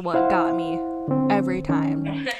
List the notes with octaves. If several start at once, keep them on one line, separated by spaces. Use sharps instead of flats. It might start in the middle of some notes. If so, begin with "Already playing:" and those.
E4 C5 F5 F#5
D3 C4
D#3 C#4